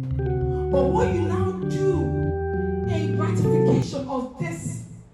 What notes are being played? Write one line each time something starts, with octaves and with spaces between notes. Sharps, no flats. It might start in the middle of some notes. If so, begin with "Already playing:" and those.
Already playing: C3
D2
G4
F#4
D2
F#3
G2
F#3
D3 G4
E2
E2
F#3
A2
F#3
C3 A4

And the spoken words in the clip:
But what you now do in gratification of this